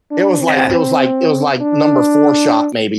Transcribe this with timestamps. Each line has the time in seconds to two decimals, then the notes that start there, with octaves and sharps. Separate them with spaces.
0.11 D4
0.41 C4
1.61 D4